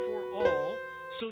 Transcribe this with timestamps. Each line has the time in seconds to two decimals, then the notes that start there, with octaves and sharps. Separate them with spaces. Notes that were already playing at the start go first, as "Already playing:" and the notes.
Already playing: F#4 B4
0.40 B4
0.45 C5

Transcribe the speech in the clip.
for all, so